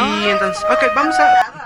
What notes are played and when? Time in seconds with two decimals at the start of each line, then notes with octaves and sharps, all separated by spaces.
0.21 D#5
0.62 D#5
1.03 F#5